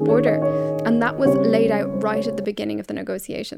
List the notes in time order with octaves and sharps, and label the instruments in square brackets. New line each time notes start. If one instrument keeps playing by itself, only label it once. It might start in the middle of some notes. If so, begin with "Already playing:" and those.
Already playing: [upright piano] D#3 A#3 C#4 G#4
C#5
D#5
C#5
C#3 G3 C4 C#5
C5
C#5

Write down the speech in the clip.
border. And that was laid out right at the beginning of the negotiations.